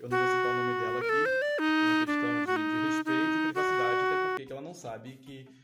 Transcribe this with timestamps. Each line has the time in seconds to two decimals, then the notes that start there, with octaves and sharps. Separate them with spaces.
0.11 F#4
1.01 A#4
1.09 A4
1.25 C5
1.42 D5
1.59 D#4
2.07 D4
2.47 F#4
2.56 D#4
3.05 D#4
3.55 F#4